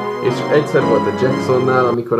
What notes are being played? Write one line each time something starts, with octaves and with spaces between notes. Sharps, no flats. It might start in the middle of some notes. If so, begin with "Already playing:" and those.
Already playing: B2 G#3 B3 C6
C3 D#3 F#3 A#3 C6
G2 E3 G#3 C#4 B5
G#2 F3 G#3 C6